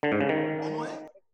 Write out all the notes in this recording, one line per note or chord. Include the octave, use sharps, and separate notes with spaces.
D3
G#2
C#3
D#3